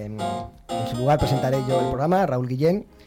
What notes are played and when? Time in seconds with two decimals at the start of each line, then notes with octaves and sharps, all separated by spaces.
0.19 F#2 F3 A#3
0.69 A#2 F3 C4
0.94 D#4
1.19 F#2 D#3 F#3 C#4
1.36 A#3
1.53 G#3
1.69 F2 C3 F3 A#3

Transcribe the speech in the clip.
En su lugar presentaré yo el programa, Raúl Guillén